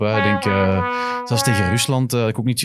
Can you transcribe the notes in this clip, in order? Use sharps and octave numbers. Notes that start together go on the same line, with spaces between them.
C#4
B3
B3
C#4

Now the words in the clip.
Hè. Ik denk, zelfs tegen Rusland, ik ook niet...